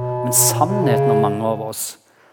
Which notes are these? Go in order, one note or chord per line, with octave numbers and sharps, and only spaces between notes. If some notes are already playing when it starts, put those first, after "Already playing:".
Already playing: B2
B2
A#2
B2
C#3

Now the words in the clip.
Men sannheten om mange av oss